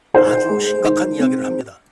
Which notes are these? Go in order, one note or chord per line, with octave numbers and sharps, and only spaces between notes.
D#3 C5
G#3
D#3
C4